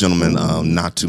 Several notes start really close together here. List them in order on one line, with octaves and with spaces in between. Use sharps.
F3 A3 D#3 B2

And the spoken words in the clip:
gentleman um, not too